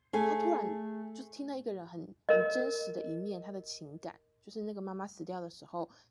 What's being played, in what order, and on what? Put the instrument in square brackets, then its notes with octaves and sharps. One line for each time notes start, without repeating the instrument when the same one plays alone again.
[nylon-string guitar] A3 G#4 G#5
[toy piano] A#4 D#5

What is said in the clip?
他突然就是听到一个人很很真实的一面，他的情感，就是那个妈妈死掉的时候，